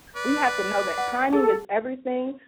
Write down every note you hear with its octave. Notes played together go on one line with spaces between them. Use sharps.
B4 D5
F#5
G#4 A4 A5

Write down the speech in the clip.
we have to know that timing is everything.